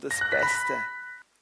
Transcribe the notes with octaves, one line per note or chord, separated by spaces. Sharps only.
A#6
F#6
B6
B5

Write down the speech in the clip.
das Beste.